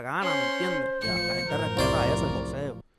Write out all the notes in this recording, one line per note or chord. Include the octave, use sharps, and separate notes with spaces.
C#4 C5 C6
A1 F3 C#7
A1 F#2 F3 A#4
C2 D5 C6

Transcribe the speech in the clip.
gana, ¿me entiendes? La gente respeta eso, el joseo.